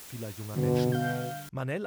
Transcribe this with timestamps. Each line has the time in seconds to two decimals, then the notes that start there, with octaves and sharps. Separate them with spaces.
0.55 G2 B2 D3
0.92 F5 G6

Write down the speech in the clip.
vieler junger Menschen. Manel